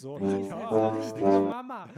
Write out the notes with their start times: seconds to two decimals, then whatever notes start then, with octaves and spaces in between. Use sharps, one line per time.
0.20 G2
0.71 A2
1.22 G2